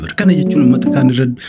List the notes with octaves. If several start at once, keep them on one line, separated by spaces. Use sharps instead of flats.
F#3
A3
B3
D4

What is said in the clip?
bara kana jechuun uummata kaanirra